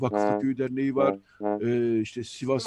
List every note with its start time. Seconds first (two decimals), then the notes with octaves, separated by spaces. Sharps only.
0.12 G#2
0.98 G2
1.41 G#2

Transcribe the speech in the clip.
Vakıflı Köy Derneği var. işte Sivas